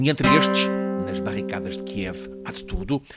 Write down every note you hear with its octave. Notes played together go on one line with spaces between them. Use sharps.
G3 C4 C6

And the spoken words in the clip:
E entre estes, nas barricadas de Kiev há de tudo.